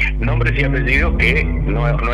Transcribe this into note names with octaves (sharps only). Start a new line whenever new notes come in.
A#2
C#3
C#2
E2
D3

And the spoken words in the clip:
nombres y apellidos que no, no